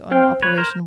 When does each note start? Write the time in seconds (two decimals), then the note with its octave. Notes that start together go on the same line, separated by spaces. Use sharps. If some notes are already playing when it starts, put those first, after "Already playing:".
0.11 C4 F5 G5
0.42 B4 C#5
0.58 A#4 C5